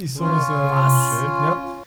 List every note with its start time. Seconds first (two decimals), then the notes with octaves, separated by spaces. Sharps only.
0.19 C#4 F4